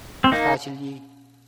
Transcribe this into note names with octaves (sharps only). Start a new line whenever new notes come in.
C4
A#3 D#4